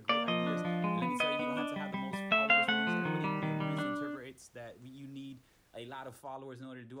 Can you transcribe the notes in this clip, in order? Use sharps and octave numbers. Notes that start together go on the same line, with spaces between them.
A#3 D5
F3 D#5
D4
F3
G#3
B3
B3 D#5
B3
D4
G3
G3
G3
A3 E5
C4 F5
A3 F#5
F3
D#3
G3
D#3
G3
D4